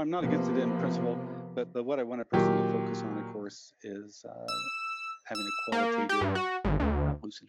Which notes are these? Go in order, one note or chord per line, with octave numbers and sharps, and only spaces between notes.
C3 F3 A#3 B3
A#2 D#3 F#3 G4
E6
E6
A#3
G4
G2
F#4
G#1
D2